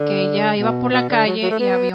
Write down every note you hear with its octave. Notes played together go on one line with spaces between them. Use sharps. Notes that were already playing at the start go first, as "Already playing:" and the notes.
Already playing: D3
B2
B2
D3
F#3
F#3
A3
B3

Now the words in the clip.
que ella iba por la calle y había